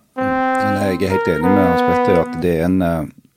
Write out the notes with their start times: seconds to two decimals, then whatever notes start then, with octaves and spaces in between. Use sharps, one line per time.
0.18 C4
1.11 A#4
1.43 B3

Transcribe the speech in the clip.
Mm. Men jeg er helt enig med Hans Petter at det er en, eh,